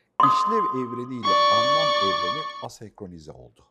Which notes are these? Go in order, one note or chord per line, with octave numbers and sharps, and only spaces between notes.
C6 D#6
D5 C#6